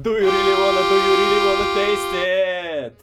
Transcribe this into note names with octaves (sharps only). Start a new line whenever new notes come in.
F4 G4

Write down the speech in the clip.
Do you really wanna, do you really wanna taste it?